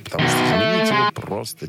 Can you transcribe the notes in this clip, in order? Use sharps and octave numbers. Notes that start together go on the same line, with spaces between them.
B2 D#3
A3 E5
G#3